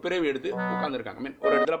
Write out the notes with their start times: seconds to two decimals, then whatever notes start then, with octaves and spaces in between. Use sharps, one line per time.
0.51 B2 F#3 B3
1.43 C#3 G#3 B3 D#5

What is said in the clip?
பிறவி எடுத்து உட்காந்துருக்காங்க மீன் ஒரு இடத்துல